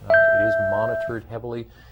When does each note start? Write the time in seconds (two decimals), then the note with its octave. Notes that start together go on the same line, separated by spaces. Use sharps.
0.10 E5 G6